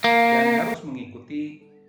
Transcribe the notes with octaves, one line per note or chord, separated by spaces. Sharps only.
A#3